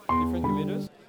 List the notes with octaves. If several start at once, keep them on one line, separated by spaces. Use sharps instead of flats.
E2 C6
D3 G3 B5